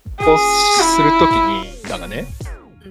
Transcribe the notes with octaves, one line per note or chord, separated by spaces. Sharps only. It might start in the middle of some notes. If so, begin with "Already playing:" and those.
G#4
E4